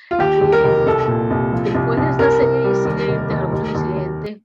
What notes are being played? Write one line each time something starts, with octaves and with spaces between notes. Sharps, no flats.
F4
D#2 G4
D#2
A#4
F1
C2 A4
A#2
C2
F3
C2
C2
C2 A#4
C2
G3
D#2
F1
D#2
D#2
D#2
D#2